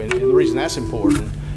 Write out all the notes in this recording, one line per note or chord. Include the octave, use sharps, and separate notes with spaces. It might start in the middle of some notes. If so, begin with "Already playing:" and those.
F#4
G4
F#4
E4
D4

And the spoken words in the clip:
And, and, the reason that's important,